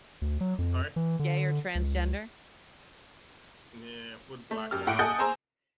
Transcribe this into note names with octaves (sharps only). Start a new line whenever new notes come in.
D2
F#3
F2
E3
D3
C#2
A3
F#2 G4 F6
A2 F#5 G5 D6 D7
A4 D#5 F#5 G#5 D#6 G6
G#4 C5 G#5 A#5 C6 E6